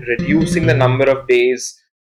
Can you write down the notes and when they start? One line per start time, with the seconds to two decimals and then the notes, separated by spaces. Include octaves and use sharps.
0.19 F3
0.30 G3
0.41 F3
0.52 F3
0.63 B2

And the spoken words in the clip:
reducing the number of days